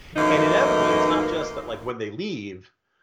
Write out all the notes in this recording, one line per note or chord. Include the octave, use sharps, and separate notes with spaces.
F#2 E3 A3 A#3 D#4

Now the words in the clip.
Yeah. And inevitably, it's not just that like when they leave,